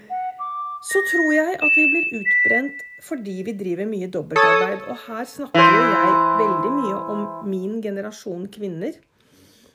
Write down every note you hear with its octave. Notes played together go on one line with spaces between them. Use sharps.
F#5
D6
A#6
E7
B6
A4 C#5 D#6
E3 C5